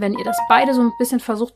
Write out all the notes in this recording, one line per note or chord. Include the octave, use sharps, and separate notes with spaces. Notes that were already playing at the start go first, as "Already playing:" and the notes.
B5
F5
A#5
F#5
A#5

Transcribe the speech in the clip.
wenn ihr das beide so ein bisschen versucht,